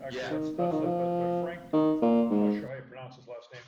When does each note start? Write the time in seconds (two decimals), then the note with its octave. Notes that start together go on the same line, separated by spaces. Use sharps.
0.30 D#3
0.58 F3
0.72 D#3
0.84 F3
1.73 D#3
2.02 A#2
2.30 G#2